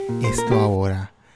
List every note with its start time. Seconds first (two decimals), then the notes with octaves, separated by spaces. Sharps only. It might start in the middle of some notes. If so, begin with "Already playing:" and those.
Already playing: G4
0.09 A#2
0.24 A#3 C5
0.38 A#4
0.47 A#3 G4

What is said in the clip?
esto ahora